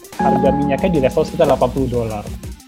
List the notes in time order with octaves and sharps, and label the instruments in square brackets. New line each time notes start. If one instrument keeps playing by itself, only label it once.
[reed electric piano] D2 F#3 A3 G#5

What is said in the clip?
harga minyaknya di level sekitar 80 dolar.